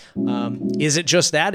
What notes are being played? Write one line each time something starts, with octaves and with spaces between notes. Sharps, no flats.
B2 G#3 C#4 E4
B2 G#3 C#4 E4